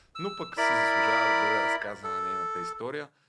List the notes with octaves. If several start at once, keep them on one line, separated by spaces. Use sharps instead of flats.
E6
E4 A#4 D5 B5
A4